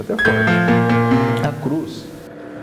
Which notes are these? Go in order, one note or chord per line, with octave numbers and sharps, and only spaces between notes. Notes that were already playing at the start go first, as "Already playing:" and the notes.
G#6
A2 G6
F3
A#2
A#2
C3